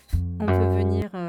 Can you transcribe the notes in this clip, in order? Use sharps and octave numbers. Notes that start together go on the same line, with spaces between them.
F2
F#2